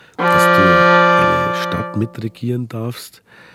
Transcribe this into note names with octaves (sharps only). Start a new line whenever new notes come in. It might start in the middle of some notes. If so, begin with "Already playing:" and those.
F3 D5